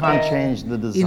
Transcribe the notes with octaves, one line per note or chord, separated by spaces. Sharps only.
A#4 D#5 E5